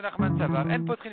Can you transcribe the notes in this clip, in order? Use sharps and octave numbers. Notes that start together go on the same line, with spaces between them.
F#2 C#3 G#3
E3
D#3
E3
D#3
E3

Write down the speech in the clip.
Nachman Savar, en potrin